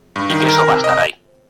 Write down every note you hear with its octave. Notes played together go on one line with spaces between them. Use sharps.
G2
D#3
A#4
C3
D#5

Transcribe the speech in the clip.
y que eso va a estar ahí.